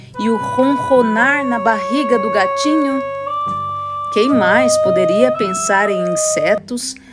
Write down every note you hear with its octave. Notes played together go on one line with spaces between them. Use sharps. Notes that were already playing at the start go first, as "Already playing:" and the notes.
B4
C#5
D5
D#5
E5
D#5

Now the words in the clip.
e o ronronar na barriga do gatinho? Quem mais poderia pensar em insetos,